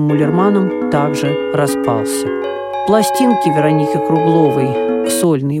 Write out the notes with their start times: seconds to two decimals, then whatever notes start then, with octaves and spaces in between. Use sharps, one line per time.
0.09 D#4 G#4 B4
0.23 B3
0.38 D#4 G#4 B4
0.52 B3
0.67 D#4 G#4 B4
0.82 B3
0.96 D#4 G#4 B4
1.11 C#4
1.25 G#4 B4
1.40 C#4
1.54 G#4 B4
1.68 C#4
1.84 G#4 B4
1.98 C#4
2.13 G#4 B4
2.27 F#4
2.42 C#5 G#5
2.56 F#4
2.71 C#5 G#5
2.86 F#4
3.00 C#5 G#5
3.15 F#4
3.30 C#5 G#5
3.44 D#4
3.58 A4 C#5 G#5
3.72 D#4
3.87 A4 C#5 G#5
4.02 D#4
4.16 A4 C#5 G#5
4.31 D#4
4.45 A4 C#5 G#5
4.60 B3
4.75 E4 A4 C#5
4.89 B3
5.04 E4 A4 C#5